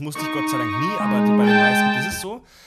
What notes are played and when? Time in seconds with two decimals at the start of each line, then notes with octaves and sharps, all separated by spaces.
0.15 D#4 C#6
1.00 G#3
1.43 G5 A5